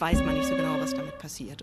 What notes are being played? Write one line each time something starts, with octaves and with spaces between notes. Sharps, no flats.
C4 C#5 D5